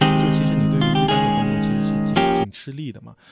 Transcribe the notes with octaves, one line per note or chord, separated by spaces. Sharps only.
D#3 G#3 C4 D#4 G4
F4
G4
D#3 G#3 C#4 G#4
F3 A#3 C#4 G4